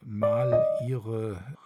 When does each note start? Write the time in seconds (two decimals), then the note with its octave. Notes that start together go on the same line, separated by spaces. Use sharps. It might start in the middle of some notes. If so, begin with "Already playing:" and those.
0.23 D5
0.52 D#5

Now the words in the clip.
mal ihre